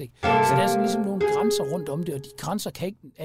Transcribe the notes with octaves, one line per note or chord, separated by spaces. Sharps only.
C3 A#3 A4
G#4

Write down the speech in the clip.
Ikke? Så ja. der er sådan ligesom nogle grænser rundt om det, og de grænser kan ikke, er